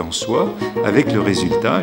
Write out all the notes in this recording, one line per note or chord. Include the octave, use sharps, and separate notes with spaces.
C5
A#4
G#3 F4 G#4
D#4 F#4
A#2 F#4 A#4
D#4 F#4
A#2 C#4 F4
D#4 F#4
G#3 F#4 A#4
F#4 A#4
G#3